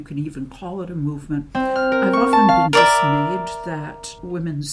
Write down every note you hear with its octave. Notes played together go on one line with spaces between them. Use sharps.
C4
F6
A#4
C#6
A5
F5
A#4 D5 E5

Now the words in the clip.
can even call it a movement. I've often been dismayed that women's